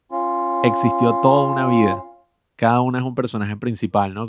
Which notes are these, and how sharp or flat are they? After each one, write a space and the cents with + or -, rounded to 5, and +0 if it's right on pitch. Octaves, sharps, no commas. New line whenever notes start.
C#4 -25 F4 -5